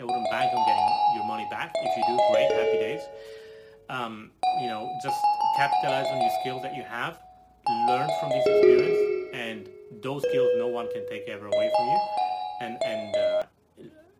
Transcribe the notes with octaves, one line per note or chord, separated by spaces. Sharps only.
F#5
E5
F#5
A5
G#5
F#5
G#5
E5
F#5
G#5
D#5
C#5
A4
F#5
G#5
G#5
A5
G#5
F#5
E5
E5
F#5
G#5
F#5
E5
D#5
G#4
F#4
G#4
B4
D#5
G#5
G#5
F#5
E5
D#5